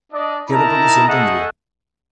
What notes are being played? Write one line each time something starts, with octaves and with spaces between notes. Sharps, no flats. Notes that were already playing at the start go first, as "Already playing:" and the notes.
D4 D5 D#5
D#4 E4 A#4 A5 A#5
A3 G#4 A4 D#5 E5 F#5